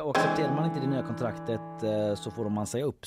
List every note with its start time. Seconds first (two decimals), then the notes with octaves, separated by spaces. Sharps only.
0.15 D3 E3 G#3 C4 C#4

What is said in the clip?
och accepterar man inte det nya kontraktet eh, så får man säga upp